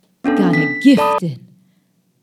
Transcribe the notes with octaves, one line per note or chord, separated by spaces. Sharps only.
B3 C#4 D4 A4
B6
A4 D5 A5 B5 D#6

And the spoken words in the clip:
God had gifted